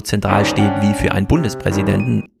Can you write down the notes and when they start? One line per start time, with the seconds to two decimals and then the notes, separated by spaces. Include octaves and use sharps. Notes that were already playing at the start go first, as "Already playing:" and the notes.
0.28 G1 D#2 C#4 D#4 C5 D5
0.59 C#4 D4 F#5 G5
1.36 C3
1.70 G2 D#3 G3 C#4
2.00 D#7